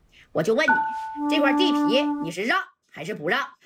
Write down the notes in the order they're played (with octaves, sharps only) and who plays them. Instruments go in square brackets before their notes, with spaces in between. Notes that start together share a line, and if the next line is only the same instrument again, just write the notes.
[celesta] A5 F#6
[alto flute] D4